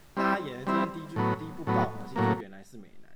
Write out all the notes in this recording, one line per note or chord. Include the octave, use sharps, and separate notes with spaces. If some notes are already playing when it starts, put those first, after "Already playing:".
G3 C4 E4
G3 C4 E4
A2 F#3 B3
A2 F#3 B3
A2 F#3 A#3